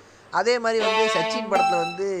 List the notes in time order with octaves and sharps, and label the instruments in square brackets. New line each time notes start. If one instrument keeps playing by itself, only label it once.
[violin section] A3
[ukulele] G5 [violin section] E6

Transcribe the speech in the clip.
அதே மாதிரி வந்து சச்சின் படத்தில் வந்து